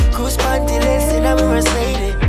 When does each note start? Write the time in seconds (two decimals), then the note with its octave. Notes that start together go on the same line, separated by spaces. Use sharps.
0.20 D4
0.49 D4
1.06 D#4